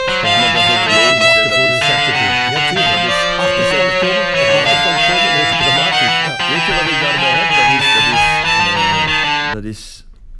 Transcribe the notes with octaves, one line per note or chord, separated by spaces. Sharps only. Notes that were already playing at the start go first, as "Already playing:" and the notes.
Already playing: C5
F#3
F3 F5
E3
F3 F5
F3
F#3
F3 E5
E3
E5
E5
D3 F5
D3
C3 F#5
B2
D3
D#3 F5
F3
F3
D5
C#5
F#3
F3
E3 C#5
D3
D3 F5
D#3
E3
E3
F3 F5
E3
D#3 F#5
E3
G5
F3
E3
D#3
D#3
E3
F3 G#5
E3
D#3 G#5
C#3
C#3 A5
D3
D#3 G#5
E3 A5
F3
E3 A#5
D#3
D#3 A5
D3